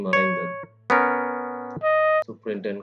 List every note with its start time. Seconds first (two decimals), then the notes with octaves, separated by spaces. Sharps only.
0.13 C#5
0.90 B3 C#4 A#4
1.83 D#5